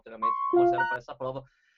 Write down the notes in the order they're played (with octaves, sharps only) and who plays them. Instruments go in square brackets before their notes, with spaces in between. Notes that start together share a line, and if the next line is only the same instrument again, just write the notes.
[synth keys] C6 C#6
F4 F5
A#5 F#6